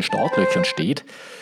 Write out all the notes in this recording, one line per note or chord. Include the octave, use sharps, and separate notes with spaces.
A5
G5
B5
C5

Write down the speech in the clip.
Startlöchern steht,